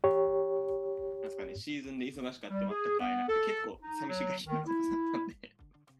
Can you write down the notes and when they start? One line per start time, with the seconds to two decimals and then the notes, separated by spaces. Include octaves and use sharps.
0.04 G4 C#5
2.49 G3
2.70 G#4
2.99 B3
3.29 A4
3.83 D#4
4.09 F#3
4.47 D#3
4.67 E4